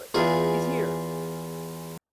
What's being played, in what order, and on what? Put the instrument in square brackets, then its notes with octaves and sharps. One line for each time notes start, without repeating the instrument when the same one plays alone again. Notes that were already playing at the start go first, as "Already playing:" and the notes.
[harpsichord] E2 F4 G#4